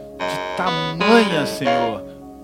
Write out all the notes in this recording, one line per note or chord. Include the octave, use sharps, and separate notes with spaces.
F#2
B3
G3 G#3
A2
E2 C#5 F5